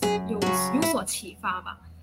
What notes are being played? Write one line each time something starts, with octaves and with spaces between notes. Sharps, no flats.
F#2 G#4
C#3 F#3 F#4
E4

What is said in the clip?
有有所启发吧。